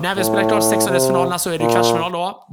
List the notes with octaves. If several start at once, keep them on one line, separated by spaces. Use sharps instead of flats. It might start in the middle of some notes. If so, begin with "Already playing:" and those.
A2
C3
A#2